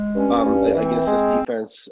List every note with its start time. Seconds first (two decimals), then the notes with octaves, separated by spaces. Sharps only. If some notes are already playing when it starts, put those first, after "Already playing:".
Already playing: G#3
0.14 G2 C#4
0.46 G2
0.75 E3 C4
1.06 G#3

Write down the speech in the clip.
um, against this defense.